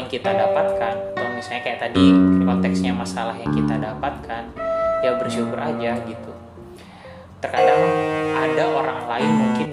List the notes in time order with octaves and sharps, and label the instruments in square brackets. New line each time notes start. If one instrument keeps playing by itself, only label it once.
[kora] G3
F#4
[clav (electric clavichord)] F#2
D2
[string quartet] E5
A#2
[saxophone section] D#3 [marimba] C5 F#5
[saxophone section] B2 [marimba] A3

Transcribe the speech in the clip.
yang kita dapatkan atau misalnya kayak tadi mungkin konteksnya masalah yang kita dapatkan ya bersyukur aja gitu. Terkadang ada orang lain mungkin